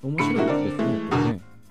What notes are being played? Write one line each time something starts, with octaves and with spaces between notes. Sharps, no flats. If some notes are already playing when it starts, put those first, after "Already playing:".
A2 D3 B5 C#7
D3 D#3 G#3 A#3 E4 F#4
D3 C4 A#4 D5
E3 G#3 A3
E2 B2 D3 A#4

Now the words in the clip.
面白いですね、これね。